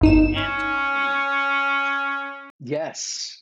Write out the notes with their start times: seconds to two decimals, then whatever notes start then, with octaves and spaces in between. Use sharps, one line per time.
0.01 G1 D#4 E7
0.35 C#4